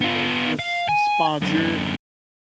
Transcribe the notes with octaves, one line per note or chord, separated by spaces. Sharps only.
B3 F4
F5
G#5
F#2 D3